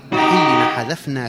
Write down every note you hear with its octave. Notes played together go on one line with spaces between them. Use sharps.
D#4 F#4 G4